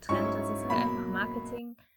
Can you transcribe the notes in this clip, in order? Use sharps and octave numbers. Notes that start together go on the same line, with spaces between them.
G#2 F#3 C#4 E4 C#6
B2 F#3 A#3 B5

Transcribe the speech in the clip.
Trend. Es ist halt einfach Marketing.